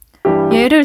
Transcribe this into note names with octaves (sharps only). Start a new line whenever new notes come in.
G2 E3 G3 G4
G4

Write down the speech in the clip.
예를